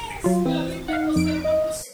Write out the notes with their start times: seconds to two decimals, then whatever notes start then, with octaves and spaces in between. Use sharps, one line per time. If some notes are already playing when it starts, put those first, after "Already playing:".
0.24 F#3 F4
0.45 E3 C4
0.88 D#4 F5 F#5
1.16 F2 D7
1.44 D#5